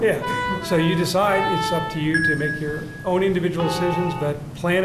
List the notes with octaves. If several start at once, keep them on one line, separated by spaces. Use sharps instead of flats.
B4
E4
A4
G#6
G3 F#4 G#4 C5 A5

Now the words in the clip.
Yeah, so you decide, it's up to you to make your own individual decisions, but plan